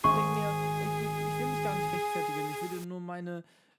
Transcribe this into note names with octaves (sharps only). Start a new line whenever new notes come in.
G#1 G#4 C#6